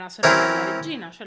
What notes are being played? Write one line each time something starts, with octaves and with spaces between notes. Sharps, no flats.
E3 C4 C#4 A#4 C#5